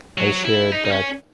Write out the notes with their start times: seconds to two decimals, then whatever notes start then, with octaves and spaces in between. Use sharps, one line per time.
0.18 F#3
0.45 E4
0.72 D#4
0.85 D#4
0.91 C#4